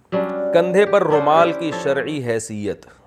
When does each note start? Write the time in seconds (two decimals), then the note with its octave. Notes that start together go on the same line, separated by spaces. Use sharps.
0.12 F#3 G3 C#4 D4
0.86 G4
1.10 C#4 D4 A4 C5
1.36 E4 G4
1.72 F3 A4 C#5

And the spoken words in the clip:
کندھے پر رومال کی شرعی حیثیت